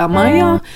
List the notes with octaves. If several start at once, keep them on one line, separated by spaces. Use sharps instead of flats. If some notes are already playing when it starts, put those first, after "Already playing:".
G2 D4